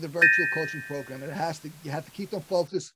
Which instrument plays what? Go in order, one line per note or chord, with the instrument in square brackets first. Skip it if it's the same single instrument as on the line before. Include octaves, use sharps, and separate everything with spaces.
[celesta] G6 A6 A#6 D#7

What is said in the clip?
the virtual coaching program. It has to, you have to keep them focused.